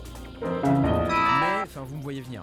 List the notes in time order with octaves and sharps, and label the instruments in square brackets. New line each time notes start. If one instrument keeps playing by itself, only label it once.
[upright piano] F2 C4 A#4
[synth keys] C#3 E3 [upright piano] E4 E5 F5
[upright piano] A#1 D#5 G7 [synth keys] E2 A2
[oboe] E4 [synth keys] D#6 D7
[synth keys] D5 A#5
[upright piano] G5